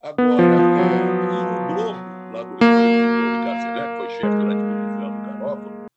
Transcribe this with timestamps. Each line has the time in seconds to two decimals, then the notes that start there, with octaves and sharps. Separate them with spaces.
0.18 B3
0.39 F3
0.59 F3
0.79 F#3
2.61 A#3
4.23 G#3